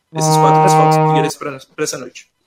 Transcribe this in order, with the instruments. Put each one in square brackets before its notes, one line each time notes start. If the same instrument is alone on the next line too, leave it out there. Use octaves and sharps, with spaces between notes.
[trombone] D#3